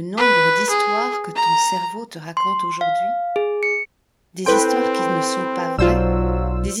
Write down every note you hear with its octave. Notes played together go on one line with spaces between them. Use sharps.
B4
G#4
A#5
C6
F5
G#4
C#7
C4 E4 A4 B4 G5 C6
B1 F#3 F4 C5 D5 E6